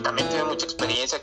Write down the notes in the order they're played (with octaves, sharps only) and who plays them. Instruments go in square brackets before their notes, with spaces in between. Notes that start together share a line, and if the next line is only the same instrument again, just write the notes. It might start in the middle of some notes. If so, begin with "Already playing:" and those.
Already playing: [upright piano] A#2 A3
[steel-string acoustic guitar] E3
[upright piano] A2 [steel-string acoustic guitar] A3